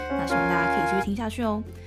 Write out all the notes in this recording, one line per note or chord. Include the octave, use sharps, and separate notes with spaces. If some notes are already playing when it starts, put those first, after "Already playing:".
Already playing: C5 F#5
C#4
C#4 F4 A#4 F5 G#5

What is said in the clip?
那希望大家可以继续听下去哦。